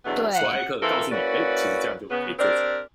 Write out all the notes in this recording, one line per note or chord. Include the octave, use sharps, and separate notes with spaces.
E2 B2 F#3 A3 B3 D4
F#5
E3 A#3 C4 A4 A#4
A#3 C#4 E4 F#4 B4 D5
C#3 B3
C4 D4 G4 A#4 D5